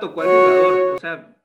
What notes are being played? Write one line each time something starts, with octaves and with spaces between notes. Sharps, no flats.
F#4 C#5